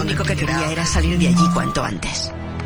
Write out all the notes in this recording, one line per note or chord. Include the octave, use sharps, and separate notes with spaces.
D3
C6
D2
F3
D6